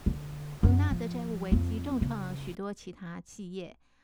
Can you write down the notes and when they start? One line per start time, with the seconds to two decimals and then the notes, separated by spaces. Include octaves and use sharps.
0.06 D3
0.63 F#2
0.91 F3
1.52 F2
2.01 C#3